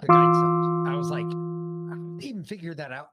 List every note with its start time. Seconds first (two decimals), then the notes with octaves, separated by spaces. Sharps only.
0.09 E3 F4 C6 D6 E6